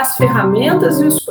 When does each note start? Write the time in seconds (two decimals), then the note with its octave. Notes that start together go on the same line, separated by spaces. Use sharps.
0.19 C3 C6
0.42 G3
0.66 D#3
0.89 C#4